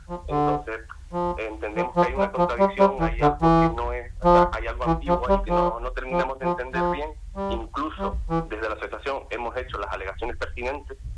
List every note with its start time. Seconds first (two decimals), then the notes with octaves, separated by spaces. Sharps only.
0.09 F3
0.30 D3
1.13 F3
1.76 F3
1.96 F3
2.18 G3
2.38 F3
2.59 G3
2.79 G3
2.99 E3
3.21 D3
3.42 E3
4.24 F3
4.86 E3
5.08 F3
5.28 G3
5.49 F3
6.11 F3
6.43 F3
6.74 F3
7.36 G3
7.98 G3
8.29 E3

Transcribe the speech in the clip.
Entonces, entendemos que hay una contradicción, hay algo que no es, o sea, hay algo ambiguo ahí que no, no terminamos de entender bien, incluso desde la asociación hemos hecho las alegaciones pertinentes,